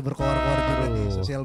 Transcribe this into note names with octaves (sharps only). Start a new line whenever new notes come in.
B1 D#4 E5